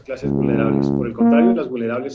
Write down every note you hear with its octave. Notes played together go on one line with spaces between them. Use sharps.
C#2
A#3